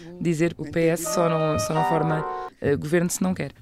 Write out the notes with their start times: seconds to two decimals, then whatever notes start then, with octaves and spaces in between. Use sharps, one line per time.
1.06 D4 D#5
1.74 G3 B3 A#5 D#6
2.08 F#4 A4 A#4 C5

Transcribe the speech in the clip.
dizer o PS só não, só não forma uh, governo se não quer.